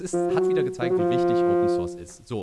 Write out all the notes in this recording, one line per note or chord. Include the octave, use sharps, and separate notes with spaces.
F3
F#3
F3
F#3
F3